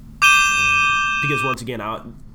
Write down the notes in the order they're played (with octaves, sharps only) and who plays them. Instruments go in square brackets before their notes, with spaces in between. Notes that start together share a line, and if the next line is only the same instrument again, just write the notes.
[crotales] D6 G6 D#7 E7 G7